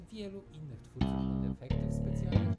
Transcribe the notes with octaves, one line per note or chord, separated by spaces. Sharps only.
C2
D1
F#2 A2 E3 A#3